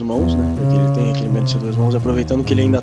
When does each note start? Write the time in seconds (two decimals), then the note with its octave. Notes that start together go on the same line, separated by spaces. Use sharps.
0.14 E2
0.61 C#3
1.27 C3
1.69 A#2
2.06 D#2
2.44 G#2